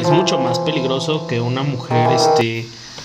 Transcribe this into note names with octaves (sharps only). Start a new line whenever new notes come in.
F3
E3
D#3
E3
D#3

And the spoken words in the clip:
es mucho más peligroso que una mujer, este,